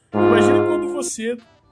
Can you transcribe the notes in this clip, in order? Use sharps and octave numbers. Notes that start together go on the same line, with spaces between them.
G#2 F4